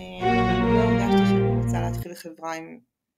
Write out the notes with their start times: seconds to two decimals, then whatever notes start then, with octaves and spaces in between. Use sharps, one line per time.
0.21 A#1 A#2 F#3 A#3 F#4
0.63 A#3 A#4
1.06 A#1 A#2 G3 A#3 G4